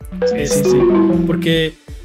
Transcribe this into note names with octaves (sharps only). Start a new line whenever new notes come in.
F#3
B4
A3
G3 B4
F#4
B3
F4
G3
E4
F3
F3